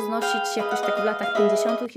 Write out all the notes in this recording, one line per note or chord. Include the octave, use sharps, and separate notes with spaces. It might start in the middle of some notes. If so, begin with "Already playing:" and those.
Already playing: G#4 B4
F5 G5
G#4 B4 D#5 F5
F#5
D#5 F5
D#5 F5
F5
G#4 B4 D#5 E5
D#5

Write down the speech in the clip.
znosić jakoś tak w latach 50.